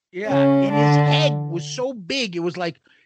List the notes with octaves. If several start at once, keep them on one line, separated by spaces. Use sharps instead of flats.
C#3 C#4
D3 D4